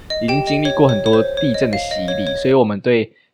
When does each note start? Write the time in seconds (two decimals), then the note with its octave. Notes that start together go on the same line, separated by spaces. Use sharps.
0.10 D#5
0.28 G4 G5
0.47 D#5
0.65 C#5
0.89 C#5
1.06 C#5
1.13 C5
1.37 C#5
1.54 D#5
1.73 F5
1.91 D#5
2.08 C#5
2.27 C#5